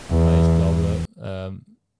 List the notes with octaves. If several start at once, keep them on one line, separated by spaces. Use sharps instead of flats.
E2